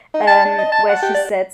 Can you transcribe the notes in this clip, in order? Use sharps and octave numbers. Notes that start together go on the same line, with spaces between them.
D#4
A5
D4
D#5
A5
F#5
G4
D5